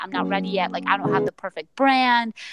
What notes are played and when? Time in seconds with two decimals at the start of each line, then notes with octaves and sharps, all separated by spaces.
0.12 F#3 A#3 C#4
1.04 C#3 E3 G#3 B3